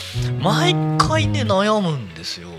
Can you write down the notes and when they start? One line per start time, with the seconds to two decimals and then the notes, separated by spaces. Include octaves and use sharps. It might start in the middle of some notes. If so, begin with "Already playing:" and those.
0.14 B2
0.44 D#3
1.11 G#2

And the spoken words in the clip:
毎回ね悩むんですよ。